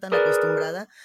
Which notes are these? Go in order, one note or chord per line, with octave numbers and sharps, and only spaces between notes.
G#4 A#4 B4 D5